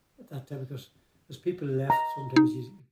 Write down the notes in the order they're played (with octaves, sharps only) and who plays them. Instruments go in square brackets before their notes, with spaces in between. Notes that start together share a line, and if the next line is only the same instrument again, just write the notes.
[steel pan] A#5
[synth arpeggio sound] D#4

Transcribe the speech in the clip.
at that time because as people left, sometimes you,